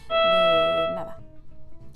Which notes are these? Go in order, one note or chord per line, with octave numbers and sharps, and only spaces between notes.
E5